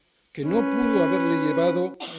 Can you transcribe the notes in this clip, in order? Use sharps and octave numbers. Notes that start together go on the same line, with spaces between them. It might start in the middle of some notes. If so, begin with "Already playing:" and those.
C#4 B4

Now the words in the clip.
que no pudo haberle llevado,